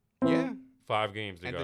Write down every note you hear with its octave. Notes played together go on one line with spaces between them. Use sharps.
E3 C4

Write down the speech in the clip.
Yeah, five games and got.